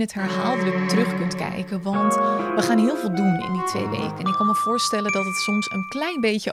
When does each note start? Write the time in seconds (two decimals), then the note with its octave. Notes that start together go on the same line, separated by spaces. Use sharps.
0.18 D3 F#3
1.93 F#3 G#3 A#3 C#5 C#6
2.39 E4 F4 G#4 C5
3.14 F#5
3.41 C6
3.57 F#4
3.71 G#2
3.98 D#3
4.26 D6
5.09 D7